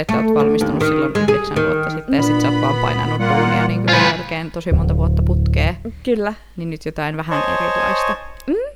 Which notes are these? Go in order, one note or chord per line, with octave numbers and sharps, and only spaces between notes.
A3
D2
D#2
D#3
G#3
G#4
D#3
A#2 B3 B5
G3 A#3 F4 F#5
A2 F4 B4 C5 G#5
D1
C5 C#5 D#5 G#5 A5 C#6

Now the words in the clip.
että oot valmistunut silloin yhdeksän vuotta sitten mm. ja sit sä oot vaan painanut duunia niin kuin sen jälkeen tosi monta vuotta putkeen. Kyllä. Niin nyt jotain vähän erilaista.